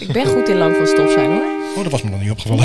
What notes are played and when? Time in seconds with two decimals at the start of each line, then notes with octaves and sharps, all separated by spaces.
0.17 D#4 G4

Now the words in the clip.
ik ben goed in lang van stof zijn hoor. Oh, dat was me nog niet opgevallen.